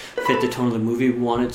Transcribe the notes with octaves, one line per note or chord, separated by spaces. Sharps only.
B4
B5
A4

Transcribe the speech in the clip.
fit the tone of the movie we wanted.